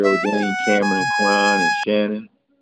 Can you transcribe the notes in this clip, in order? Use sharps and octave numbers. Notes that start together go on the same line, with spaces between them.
E5
A5
G#5
F#5
G#5